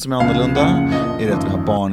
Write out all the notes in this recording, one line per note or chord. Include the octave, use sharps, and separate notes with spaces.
C#2 C#3 F3 F5
F#1 F2 C#3 F3 F#5
A#1 A#2 F3 D#5
G#1 F#2 F3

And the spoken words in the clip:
som är annorlunda? Är det att vi har barn